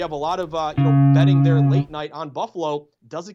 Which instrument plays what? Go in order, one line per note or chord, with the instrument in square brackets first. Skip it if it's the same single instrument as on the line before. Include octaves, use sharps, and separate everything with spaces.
[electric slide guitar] C#3